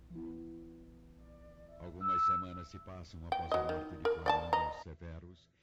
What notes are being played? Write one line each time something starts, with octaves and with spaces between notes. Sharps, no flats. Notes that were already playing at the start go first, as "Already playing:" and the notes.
E6
G5
F#3 D#5
D#3
A#4
D5 G5 A5
D#5 A#5